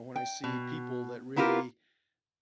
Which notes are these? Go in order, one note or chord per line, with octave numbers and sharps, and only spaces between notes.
G5
B2
B3 E4 F4 G4 A#4